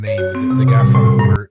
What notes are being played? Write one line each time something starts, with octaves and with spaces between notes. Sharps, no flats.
C#5
F#4
C4
C3
A#2
G3
A2
A2
G2